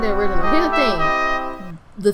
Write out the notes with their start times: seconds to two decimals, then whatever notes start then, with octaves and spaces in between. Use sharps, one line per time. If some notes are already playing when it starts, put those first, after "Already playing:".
Already playing: G3 C4 F#4
0.41 A3 E4 G4 D#5
0.69 E5
0.97 C4 E4 G4 D#5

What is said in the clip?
the original. Here's the thing. The